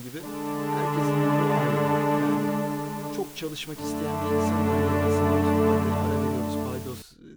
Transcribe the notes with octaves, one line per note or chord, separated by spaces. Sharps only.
D3 G#3 D4
F#2 D3 A3 D4